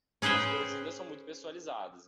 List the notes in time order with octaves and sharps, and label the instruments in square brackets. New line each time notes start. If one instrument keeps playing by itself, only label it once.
[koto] C#4 G#4 B4 C5 G5